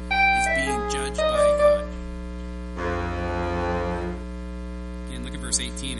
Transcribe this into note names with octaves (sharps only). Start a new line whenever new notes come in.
G5
E5
G#4
D#5
D5
D5
F2